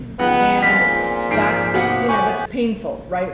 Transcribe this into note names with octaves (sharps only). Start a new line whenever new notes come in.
C#2 F3 B3 D#4 D#5 F#5
A#2 G#3 C4 F4 B6
G#2 F3 C7 D7
C3 A#3 B3 F#4 F5 F#5
A2 B3 G4 G#5 C#6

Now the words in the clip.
And that, you know, that's painful, right?